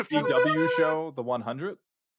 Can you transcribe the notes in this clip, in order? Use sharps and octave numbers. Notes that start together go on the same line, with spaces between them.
D4
B4
B4
D#5
B4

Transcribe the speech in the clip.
a few. CW show, the 100,